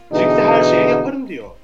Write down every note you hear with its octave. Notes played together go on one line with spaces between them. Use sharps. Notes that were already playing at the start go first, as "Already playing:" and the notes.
B2 D3 E3 D#4 G#4